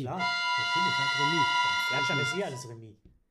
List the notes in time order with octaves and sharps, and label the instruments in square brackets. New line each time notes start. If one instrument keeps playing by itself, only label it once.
[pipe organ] F5 [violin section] B5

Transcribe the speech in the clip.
klar. Natürlich. Ist halt Remis. Im Fernschach ist eh alles Remis.